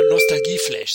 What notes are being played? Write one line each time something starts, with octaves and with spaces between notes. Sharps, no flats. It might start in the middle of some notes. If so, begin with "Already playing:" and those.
Already playing: A4 C5
D7